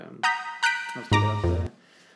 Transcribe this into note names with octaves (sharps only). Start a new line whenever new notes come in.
F#5 A#5 D#6 G6 B6
A#5 F#6 G6 B6 D7
G#2 A#5 D6
F2